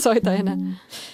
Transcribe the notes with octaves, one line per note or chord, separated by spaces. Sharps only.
F#3
C#4